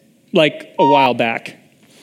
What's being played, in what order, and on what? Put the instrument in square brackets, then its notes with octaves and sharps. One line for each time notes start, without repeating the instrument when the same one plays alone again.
[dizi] A#5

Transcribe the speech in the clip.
like a while back.